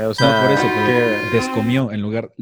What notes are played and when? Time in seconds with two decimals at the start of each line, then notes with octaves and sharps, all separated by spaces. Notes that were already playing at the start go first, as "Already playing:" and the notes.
0.18 B5 G6
0.57 D#4 F4 F#4 F#5
1.39 C4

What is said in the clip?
O sea. No, por eso, pero que... descomió en lugar.